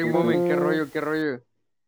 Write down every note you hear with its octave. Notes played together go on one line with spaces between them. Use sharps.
A#2
F3
A#2
F3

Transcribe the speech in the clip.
a moment, qué rollo, qué rollo.